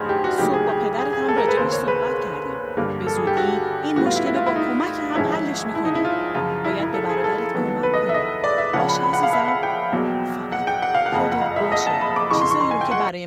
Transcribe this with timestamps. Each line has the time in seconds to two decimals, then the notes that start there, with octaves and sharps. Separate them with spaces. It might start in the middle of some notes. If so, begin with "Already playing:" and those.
Already playing: A1 G2 D#3 F#3 G#4 C5
0.09 G4
0.24 F#4
0.38 D2 C#3 F#3 A#3 D#4 G4
0.53 G#4
0.69 G4
0.98 G#4
1.13 G#4
1.28 A4
1.38 A#4
1.48 B4
1.57 E1 D#2 C#3 C5
1.72 C#5
1.88 B4
2.77 G2 D3 G3 A#3
3.07 A4
3.17 G#4
3.27 G4
3.37 F#4
3.96 A2 E3 G3 B3 F#4
4.06 F4
4.16 E4
4.26 E4
4.36 F4
4.46 E4
4.56 D#4
5.15 G#1 G#2 F3 G#3 C#4 E4
5.75 E4
5.85 D#4
5.95 E4
6.05 F4
6.35 F#2 C#3 F3 F4
6.64 E4
6.80 E4
6.94 A4
7.09 G#4
7.24 A4
7.54 D#2 D#3 F#3 B3
7.83 B4
7.94 D#5
8.09 E5
8.14 D#5
8.44 D5
8.58 E5
8.73 C#2 C#3 F3 A#3 C#4 F#5
8.89 B5
9.03 B5
9.13 F#5
9.23 F5
9.33 E5
9.48 F#5
9.63 G5
9.92 E2 B2 F#3 A#3
10.52 F#5
10.67 G5
10.82 F#5
10.95 F5
11.06 F#5
11.12 F#1 F2 C#3 F3
11.32 F#5
11.41 F5
11.56 E5
11.72 D#5
11.86 A5
12.01 B5
12.16 D6
12.31 F2 C#3 E3 C#6
12.41 C6
12.51 C#6
12.61 C6
12.71 G#5
12.81 G5
12.91 F#5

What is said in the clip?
صبح با پدرت هم راجبش صحبت کردیم. به زودی این مشکل رو با کمک هم حلش می‌کنیم. باید به برادرت کمک کنیم. باشه عزیزم. فقط یادت باشه چیزایی رو که برای